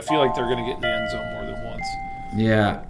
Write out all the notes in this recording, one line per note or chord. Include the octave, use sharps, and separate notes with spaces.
D#5 F5 F#5 A5 C6
D#5 F5 F6 B6 F#7
G5 C7